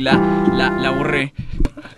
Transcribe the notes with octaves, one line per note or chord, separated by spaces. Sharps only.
E4
E3 G3 F4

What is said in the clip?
la, la, la borré.